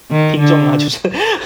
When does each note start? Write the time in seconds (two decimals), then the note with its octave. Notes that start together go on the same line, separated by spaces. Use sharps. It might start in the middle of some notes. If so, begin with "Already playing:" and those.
0.11 D#3
0.40 D3